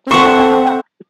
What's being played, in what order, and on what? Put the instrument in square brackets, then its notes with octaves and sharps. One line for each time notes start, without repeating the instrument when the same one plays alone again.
[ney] C4 [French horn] A4 [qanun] E5 F#5 [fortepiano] C6 C#6